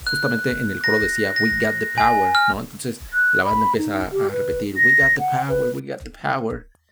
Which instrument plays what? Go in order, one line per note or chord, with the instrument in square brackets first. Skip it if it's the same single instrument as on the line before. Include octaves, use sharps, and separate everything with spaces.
[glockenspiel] F#6
A#6
A#6
G#5
F6
[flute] F#6
B5
D#4
G4
B4
A#6
F#5
B4